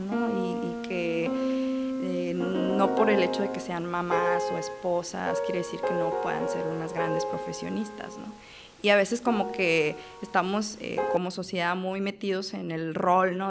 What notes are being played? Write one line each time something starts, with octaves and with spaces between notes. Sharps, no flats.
A#3
C4
A#3 C#4
C4 D#4
D#4 F#4
F#4 A#4
G#4 C5
G#4 C5
A#4 C#5
G#4 C5
F#4 A#4
A#4 C#5
G#4 C5
F#4 A#4
G#4 C5